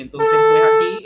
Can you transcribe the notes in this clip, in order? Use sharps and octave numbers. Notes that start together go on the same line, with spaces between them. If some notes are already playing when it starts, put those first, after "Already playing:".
A4